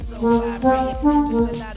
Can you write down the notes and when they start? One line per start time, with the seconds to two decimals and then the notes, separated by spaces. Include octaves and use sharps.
0.20 A#3
0.62 C4
1.03 D4
1.30 A#3